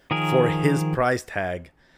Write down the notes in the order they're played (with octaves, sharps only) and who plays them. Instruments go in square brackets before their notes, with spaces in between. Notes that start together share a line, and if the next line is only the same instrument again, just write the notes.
[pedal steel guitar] D#3 F3 G#4 A#4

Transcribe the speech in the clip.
for his price tag.